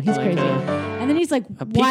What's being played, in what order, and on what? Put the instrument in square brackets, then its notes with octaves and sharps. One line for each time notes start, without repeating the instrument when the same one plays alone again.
[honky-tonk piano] A3 [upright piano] F#5
[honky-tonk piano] D3
[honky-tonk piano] F#3 [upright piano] C5
[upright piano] C5
[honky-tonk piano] F#3
[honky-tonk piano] G2 [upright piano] D5
[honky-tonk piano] A3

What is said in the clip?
He's Like crazy. And then he's like, A why?